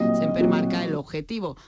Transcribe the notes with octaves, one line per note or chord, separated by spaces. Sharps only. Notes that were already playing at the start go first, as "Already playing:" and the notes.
Already playing: C2 A#2 F#3 D#5
C2 A#2 F#3